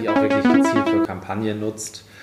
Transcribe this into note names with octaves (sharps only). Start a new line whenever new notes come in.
E4
C#4
C#4
B3
E4
C#4
E4
C#4
E4